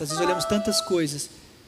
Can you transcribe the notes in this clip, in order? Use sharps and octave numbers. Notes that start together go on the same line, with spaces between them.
D#5
G4
D4
E5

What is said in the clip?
às vezes olhamos tantas coisas.